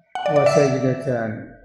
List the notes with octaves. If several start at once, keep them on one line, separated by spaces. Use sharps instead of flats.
F#5
D5
D5
E5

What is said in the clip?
وسجدتان